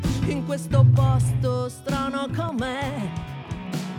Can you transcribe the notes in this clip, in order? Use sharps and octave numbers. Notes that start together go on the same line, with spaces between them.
A2 C4
E3 D#4
G#2 B2
B3 C4
A2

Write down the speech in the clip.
in questo posto strano com'è.